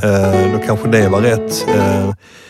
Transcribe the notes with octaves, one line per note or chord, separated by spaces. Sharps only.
G#4
A3 F#4
A3
A3
C#3
G#2 F#4
A3
G#2
E3
B4
B3 A4
A4
B3
G#4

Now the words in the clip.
Ehm, då kanske det var rätt. Ehm,